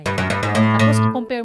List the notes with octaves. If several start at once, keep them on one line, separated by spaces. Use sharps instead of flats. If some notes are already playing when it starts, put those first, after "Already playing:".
G2
F#2
G2
G#2
A2
A2